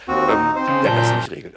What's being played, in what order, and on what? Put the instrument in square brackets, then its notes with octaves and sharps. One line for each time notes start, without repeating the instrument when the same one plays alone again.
[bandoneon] D#2 C4 F#4
D#4
[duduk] C4 [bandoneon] C5
[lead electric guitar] C#3
[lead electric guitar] F#2 A5 [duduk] A#2 [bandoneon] G6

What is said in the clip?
ähm, der das nicht regelt.